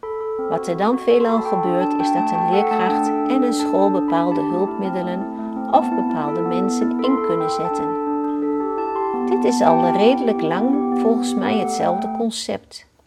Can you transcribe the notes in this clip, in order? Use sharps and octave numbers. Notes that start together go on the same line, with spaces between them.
A4 B5
A4
C4
F#4
F#4
F#4
A4
C6
F#4 B5
A5
A4 G5
D4
D4 A5
F#4 G5
A3 A5
F#4 G5
A4 F#5
A3 A5
D4 G5
A4
D4
D4
A4 A5
D4
D4
B5
D4
G4 A5
A3
E4
C4
A3
E4
A3
C4
B3 A5
E4
E4
A4
B3
B3
E4
A4 C6
A4 B5
A4 G5
A4
A5
D4
A4
D4
D4
A4
G4 A5
E4 A5
G4 C6
B3
B3 A5
B3
A5
G4 G5
E4
B3
G4
E4
B3
G4
B3
B3
G4
A4 F#5
A3
A3 G5
A3